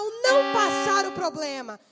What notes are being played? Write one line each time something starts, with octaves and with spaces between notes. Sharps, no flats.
C#4 G4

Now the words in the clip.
o não passar o problema,